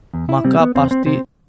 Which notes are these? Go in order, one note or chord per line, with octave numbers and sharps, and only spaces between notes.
E2
E4
C3 G3 C4
B3
E2 C4
C4
C3 C4